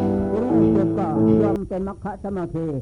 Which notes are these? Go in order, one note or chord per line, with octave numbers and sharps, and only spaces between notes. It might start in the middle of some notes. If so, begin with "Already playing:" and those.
Already playing: G2 G3 B3 E4
A2 E3 A3
A2 E3 A3 E4